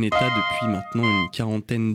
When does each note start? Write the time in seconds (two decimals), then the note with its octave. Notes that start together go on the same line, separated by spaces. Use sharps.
0.12 D#5 F5 C6
1.03 C6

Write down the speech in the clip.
l'État depuis maintenant une quarantaine